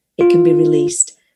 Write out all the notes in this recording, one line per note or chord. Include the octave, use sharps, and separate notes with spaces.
F4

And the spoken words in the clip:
It can be released